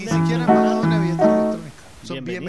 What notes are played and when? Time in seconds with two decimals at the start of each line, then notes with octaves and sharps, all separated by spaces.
0.11 E3
0.47 A3 D#4 F#4
0.83 E3
1.19 A3 D#4 F#4